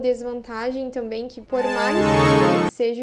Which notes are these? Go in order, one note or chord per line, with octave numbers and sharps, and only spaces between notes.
G#3 A5
D#2 C#3 G#3 D#4 A4 C#6
F3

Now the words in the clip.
desvantagem também que por mais que seja